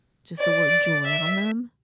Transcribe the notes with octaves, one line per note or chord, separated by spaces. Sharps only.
D5
E5